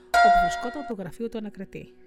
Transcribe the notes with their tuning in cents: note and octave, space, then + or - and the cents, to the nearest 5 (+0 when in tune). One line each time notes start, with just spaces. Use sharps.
F5 +0 A#5 +45